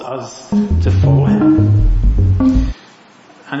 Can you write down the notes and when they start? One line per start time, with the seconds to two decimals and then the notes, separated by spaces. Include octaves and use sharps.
0.52 G#3
0.71 E2
0.86 F#2
1.03 C#3
1.27 G#3
1.41 D#4
1.58 G#2
1.79 E1
2.04 G#1
2.18 F#2
2.40 C4
2.55 A1